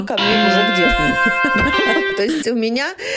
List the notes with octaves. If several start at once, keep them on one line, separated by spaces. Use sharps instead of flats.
F4 C5 B5
G4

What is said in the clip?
Ага. ко мне уже к детной. То есть у меня